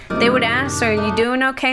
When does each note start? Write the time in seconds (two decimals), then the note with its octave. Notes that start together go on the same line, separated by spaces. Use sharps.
0.10 F#2 A2 C3 D#3 A#4 D5
0.65 D4
0.97 A3 D4 D#4